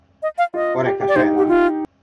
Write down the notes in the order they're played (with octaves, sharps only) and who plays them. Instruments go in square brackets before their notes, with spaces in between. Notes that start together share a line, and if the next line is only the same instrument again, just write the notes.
[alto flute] D#5
F5
[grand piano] F4 [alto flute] D#5
[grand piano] G4
G4
[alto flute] D5
[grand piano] D#4 [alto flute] C5
[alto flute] G4
F4